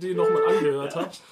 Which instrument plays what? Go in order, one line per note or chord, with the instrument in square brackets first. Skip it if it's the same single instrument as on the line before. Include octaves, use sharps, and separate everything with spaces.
[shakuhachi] A4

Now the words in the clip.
den nochmal angehört habe.